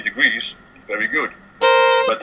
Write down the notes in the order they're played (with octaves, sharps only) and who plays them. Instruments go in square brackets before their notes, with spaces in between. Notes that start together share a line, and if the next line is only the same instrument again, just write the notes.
[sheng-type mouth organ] A#4 [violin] C5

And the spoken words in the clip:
degrees, very good. But